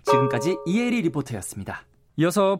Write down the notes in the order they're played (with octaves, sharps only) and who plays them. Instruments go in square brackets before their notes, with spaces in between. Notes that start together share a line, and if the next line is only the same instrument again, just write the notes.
[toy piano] G#4 C#5 A#5 D6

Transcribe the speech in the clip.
지금까지 이혜리 리포터였습니다. 이어서